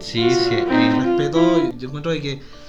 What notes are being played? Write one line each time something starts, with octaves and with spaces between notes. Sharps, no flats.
F4 F#4
C4 D#4
F4
E4 F4